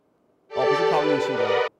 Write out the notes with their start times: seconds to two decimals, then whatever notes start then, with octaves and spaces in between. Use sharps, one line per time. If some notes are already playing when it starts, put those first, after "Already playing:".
0.48 G4 A4 D5 A5
0.81 B4
1.29 A#4 B4 D5 D#5 F#5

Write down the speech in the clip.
哦，不是靠运气的哦。